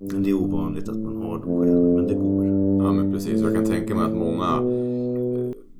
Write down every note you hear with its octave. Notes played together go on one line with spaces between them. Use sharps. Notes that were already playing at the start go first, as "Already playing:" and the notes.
Already playing: G2
A2
F2
G2
A2
A2
B2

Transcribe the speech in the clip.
Men det är ovanligt att man har de skälen, men det går. Ja men precis, och jag kan tänka mig att många